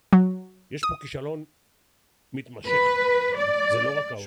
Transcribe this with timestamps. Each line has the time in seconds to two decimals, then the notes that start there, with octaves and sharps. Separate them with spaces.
0.13 F#3
0.83 D#6
2.67 B4
3.37 D5